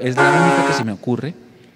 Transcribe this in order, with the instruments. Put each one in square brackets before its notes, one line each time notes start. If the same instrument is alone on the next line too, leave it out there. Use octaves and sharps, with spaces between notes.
[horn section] C#3 [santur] D4 F4 B5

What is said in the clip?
Es la única que se me ocurre.